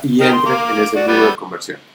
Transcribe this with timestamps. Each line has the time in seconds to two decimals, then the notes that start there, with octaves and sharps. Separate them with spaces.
0.21 D#4 A#4 G5
0.33 C6
0.46 A#3 D6
0.95 F#4 D5
1.08 G3 B3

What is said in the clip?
y entren en ese embudo de conversión.